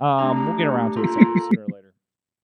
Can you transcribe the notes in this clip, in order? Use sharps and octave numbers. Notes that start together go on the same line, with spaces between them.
A3 D4 G4 A#5
A3 D4 G4
A#3 F4 A4 A#5
A4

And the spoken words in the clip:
Um, we'll get around to it so- sooner or later.